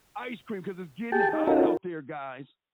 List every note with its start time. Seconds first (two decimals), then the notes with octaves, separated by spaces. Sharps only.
1.12 G4 G#4 G5 A5
1.33 D#4
1.47 C#4 D#4 F4 F#4 A4 A#4